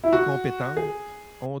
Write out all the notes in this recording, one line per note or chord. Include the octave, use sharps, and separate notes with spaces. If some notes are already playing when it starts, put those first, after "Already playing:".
E4
F#4
G#4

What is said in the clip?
plus compétentes ont